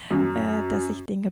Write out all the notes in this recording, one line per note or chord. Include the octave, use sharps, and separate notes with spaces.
F#2